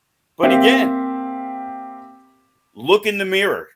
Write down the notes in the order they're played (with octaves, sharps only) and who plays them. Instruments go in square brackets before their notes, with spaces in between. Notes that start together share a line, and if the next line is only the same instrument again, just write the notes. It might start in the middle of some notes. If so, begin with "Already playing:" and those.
[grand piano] A#3 C4 G4 C5 E5 F5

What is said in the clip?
But again, look in the mirror.